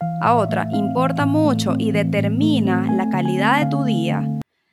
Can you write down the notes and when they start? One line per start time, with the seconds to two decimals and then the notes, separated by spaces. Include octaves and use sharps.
0.01 E3 F5
0.25 A2
0.37 E5
0.49 A3
0.73 C4 F5
0.97 E3
1.21 A2
1.45 A3
1.69 C4
1.93 E3
2.17 A2
2.42 A3
2.65 C4
2.89 A3 G#5
3.13 D3
3.25 G#5
3.38 C4
3.61 D3 F5
3.85 A3
4.09 D3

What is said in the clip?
a otra, importa mucho y determina la calidad de tu día,